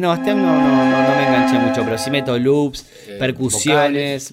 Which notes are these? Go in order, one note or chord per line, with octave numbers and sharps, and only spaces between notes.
C4 E5 G#5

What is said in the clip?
No, stem no, no, no, no me enganché mucho, pero sí meto loops, Eh, percusiones,